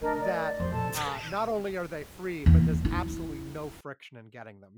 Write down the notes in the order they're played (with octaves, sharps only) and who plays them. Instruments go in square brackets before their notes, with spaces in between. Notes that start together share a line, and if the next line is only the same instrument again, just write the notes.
[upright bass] A3 [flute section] D4 A#4 D#5
[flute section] D5 D#5
[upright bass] F2 [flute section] G4 C5 C6
[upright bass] A#2 [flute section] A4 A5
[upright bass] E2 A#3
E4